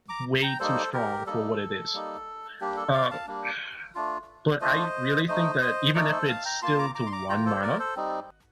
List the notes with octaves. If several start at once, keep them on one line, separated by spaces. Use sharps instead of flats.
A#5 D6
G5 A#5
G3 A#3 D#4 A4 C5
G4 A#4
G3 A#3 D#4 A4
G3 A#3 D#4
G3 A#3 D4 G4
A4
D5 F5
F5 A5
G3 A#3 D4
A3 D4 F4
A3 D4 F4 C5 D#5
A3 D#4 C5 D#5
C5 D#5
A3 D#4 A#4 D5
A4 C5
F5 A5
G5 A#5
A#3 F4 A5 C6
A#5 D6
A#5 D6
C6
A#5 D6
A#3 F4 G5 A#5
A4 C5
A#4 D5
A4 C5
G3 C4 D#4